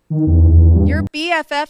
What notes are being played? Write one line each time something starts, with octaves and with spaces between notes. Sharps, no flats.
D#3
E2
E2
G2